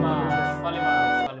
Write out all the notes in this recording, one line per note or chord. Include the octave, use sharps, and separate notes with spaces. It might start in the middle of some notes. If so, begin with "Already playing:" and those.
Already playing: E2 D3 F#3 B3
F#5
F#5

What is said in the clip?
baixo, é... fale baixo, fale